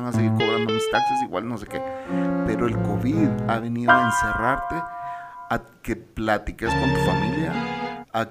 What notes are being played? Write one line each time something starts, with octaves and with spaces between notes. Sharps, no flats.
A2
G#4
A4
G#5
C4
F3 C#4
A1 F3
B2 G#3
F5 B5 C6 D6 F6 G6
D2 C#3 F3 A#4 A5 A6
A#3 B3 G#4 F5